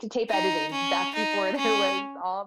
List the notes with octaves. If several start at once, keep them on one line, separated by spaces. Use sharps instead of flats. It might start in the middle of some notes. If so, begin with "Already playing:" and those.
D#4
C#4
D#4
C#4